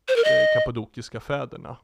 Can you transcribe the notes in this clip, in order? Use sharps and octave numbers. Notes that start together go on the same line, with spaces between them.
C5
A#4
D#5